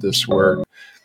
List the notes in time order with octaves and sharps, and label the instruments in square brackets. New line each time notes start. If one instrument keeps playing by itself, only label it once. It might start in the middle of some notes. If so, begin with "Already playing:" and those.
Already playing: [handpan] B2 F#3 A3
[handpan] E3 G#3 D4 F#4 [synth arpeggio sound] C#5